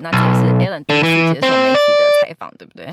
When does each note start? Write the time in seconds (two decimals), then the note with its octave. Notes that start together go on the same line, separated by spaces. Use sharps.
0.13 B1
0.90 D3
1.03 E3
1.43 C4
1.74 D5